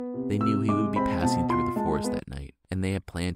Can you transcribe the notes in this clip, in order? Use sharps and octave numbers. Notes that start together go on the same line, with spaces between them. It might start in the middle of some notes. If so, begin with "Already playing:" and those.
Already playing: B3
C3
C3 E6
G#3 D6
C4 B5
B2 A5
F4 C6
G#3 A5
B3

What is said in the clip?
They knew he would be passing through the forest that night, and they had planned